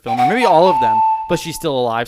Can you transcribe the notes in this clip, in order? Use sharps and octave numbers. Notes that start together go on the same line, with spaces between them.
G5
F#5
A#5
A5